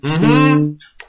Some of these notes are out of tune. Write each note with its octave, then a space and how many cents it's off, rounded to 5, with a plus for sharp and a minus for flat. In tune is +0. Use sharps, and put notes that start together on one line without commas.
D3 +30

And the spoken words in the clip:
Ujú.